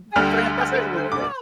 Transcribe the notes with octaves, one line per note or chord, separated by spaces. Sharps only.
D2 D3 G3 F6
D6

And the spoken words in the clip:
Pero no hay 30 taquilla para el segundos.